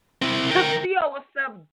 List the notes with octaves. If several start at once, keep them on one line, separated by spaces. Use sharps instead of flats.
C4 E4
A#4 G5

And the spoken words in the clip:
to see ourselves